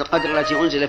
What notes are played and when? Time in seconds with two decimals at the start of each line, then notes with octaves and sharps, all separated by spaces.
0.16 A#5
0.25 G#5
0.33 D5
0.42 D#5